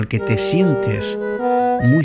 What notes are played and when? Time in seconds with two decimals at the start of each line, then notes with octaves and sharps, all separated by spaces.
0.17 G3 A#4
0.37 A#4
0.58 A#4
0.94 C5
0.99 G#3 B4
1.19 B4
1.39 B3 A#4
1.59 B4
1.79 D#5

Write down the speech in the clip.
el que te sientes muy